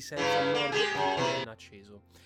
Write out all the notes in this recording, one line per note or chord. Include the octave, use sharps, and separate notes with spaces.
G2 C#3 E3
A#3
G#3 G4 G#4
F#2
C3 E3